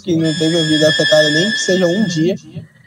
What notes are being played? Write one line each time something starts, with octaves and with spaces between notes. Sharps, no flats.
G#6 A6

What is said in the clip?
que não teve a vida afetada, nem que seja um dia.